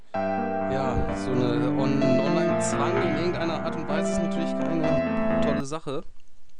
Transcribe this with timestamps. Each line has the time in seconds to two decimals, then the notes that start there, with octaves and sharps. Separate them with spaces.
0.14 G2 E5 G5
0.38 A#3
0.61 G2
0.85 A#3
1.08 G2 D5
1.32 D3
1.55 D3
1.79 A3
2.01 F3 E5
2.26 F3
2.49 A#2
2.72 A#2
2.96 C2
3.19 C2
3.43 C2
3.66 A#3
3.89 G3 E5
3.97 D5
4.05 E5
4.13 G3
4.36 C4
4.60 C4
4.84 E2 E5
5.07 A3
5.30 E2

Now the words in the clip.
Ja, so eine On Online-Zwang in irgendeiner Art und Weise ist natürlich keine tolle Sache.